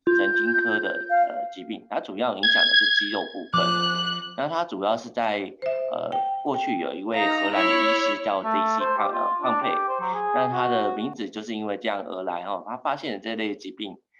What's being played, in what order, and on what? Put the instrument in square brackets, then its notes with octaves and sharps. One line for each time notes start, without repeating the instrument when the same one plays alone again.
[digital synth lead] F4 [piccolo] G6
[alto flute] F5
[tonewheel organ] G#6
[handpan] F3 [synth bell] D6 [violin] F#6
[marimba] C5 E5
G5
G5
[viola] D#4 A#5 [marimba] F5
[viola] E4 C#5
[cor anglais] A3
C5
G4
F4
D4
G4
C5
F#3
G#4
F#4